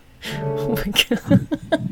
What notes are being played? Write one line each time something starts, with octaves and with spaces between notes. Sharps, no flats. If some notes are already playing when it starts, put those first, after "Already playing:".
A3
D3
G3
C#3
C#4